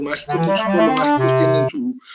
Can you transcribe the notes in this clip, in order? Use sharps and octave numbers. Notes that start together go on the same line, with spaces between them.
D3
E3
G3
A3
G3
A3
C4
D4
C3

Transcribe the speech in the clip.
mágicos. Muchos pueblos mágicos tienen su,